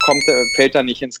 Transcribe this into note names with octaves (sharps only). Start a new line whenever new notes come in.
E6
C7
C#7